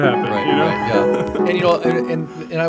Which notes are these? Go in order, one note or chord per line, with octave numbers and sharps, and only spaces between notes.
G#3 D#4 F#4 F#5
G#5
G#5
B5
G#3 D#4 F#4 G#5
G#5
B5
G#5
G#3 D#4 F#4 B4
G#3 D#4 F#4 G#4
B3 F#4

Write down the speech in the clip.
happen? Right, you know? right, yeah. and you know, and, and and I